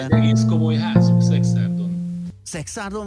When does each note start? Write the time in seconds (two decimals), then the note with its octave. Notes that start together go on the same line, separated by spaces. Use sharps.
0.12 A#2 A3
0.96 A#2 F3